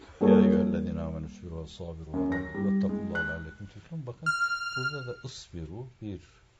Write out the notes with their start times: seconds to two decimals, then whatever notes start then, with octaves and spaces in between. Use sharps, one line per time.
0.21 G3 A#3 D4 G#4 A4 C#5
2.14 F#2
2.32 A#6
2.54 G3
2.89 G#3
3.15 F#6
4.26 F6